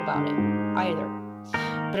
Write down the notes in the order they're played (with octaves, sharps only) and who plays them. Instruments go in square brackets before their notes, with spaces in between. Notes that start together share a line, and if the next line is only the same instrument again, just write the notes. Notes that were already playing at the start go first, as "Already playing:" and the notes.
Already playing: [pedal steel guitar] G#3 D#4 G4 C5
[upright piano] D3
G#2
[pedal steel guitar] D#3 A#3 D#4 A#4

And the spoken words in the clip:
about it either. But